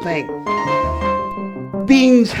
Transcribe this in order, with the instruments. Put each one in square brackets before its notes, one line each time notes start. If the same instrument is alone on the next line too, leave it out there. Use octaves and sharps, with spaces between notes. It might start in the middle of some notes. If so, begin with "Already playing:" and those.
Already playing: [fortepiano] A#4
[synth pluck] D3
D3
[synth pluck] G#3 [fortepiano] C6
[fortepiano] A#5
[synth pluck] D3 [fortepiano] C5 C6
[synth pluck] D#2
[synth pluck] G3 [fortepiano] C5 C6
[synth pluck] G3
G3
C3
G3
F4